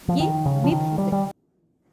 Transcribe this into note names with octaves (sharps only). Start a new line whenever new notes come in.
F3
D#3
C#3
F3
D#3
G3
G3